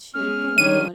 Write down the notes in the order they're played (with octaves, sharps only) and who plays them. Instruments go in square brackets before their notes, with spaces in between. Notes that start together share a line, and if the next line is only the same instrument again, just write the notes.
[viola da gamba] G#3 B3 C#4 [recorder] F6
[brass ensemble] D#3 C#5 [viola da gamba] G3 D4 [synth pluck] D#7